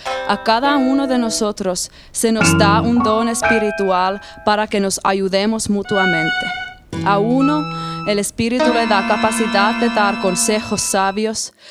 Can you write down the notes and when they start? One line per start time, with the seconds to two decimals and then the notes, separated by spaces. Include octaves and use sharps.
0.06 C3 G3 C4
0.64 D#4 B4 E5
2.39 F#2 E3 F6 E7
2.96 B3 C#6
3.42 E5 G#5 E6 G6 D7 D#7
5.88 F#5
6.93 E3
7.41 E6
8.59 A3 A#3 D#4 F4 B4 E6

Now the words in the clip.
A cada uno de nosotros se nos da un don espiritual para que nos ayudemos mutuamente. A uno el Espíritu le da capacidad de dar consejos sabios,